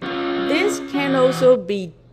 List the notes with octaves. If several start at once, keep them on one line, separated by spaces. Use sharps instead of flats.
C#4 F4
E3 F#4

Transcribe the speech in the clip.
This can also be